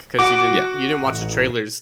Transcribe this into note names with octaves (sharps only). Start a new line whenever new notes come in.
F#4 F#5 D6
A1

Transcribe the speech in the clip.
Because you didn't Yeah. you didn't watch the trailers.